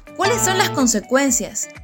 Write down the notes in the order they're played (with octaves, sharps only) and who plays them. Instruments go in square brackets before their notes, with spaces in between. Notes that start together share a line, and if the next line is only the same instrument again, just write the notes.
[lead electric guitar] A#2 [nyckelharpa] A3 [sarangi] A4 [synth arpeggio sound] E5 A5 D6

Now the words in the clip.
¿cuáles son las consecuencias?